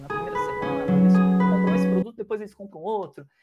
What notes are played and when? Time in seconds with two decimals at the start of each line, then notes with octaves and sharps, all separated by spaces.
0.10 G#4
0.35 B4
0.62 C#4
0.88 F#3
1.14 G#4
1.40 B4
1.67 C#4